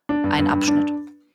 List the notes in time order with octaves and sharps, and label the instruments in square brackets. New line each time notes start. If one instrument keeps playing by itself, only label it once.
[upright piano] D4
G2
G2
G2
D4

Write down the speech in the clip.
ein Abschnitt.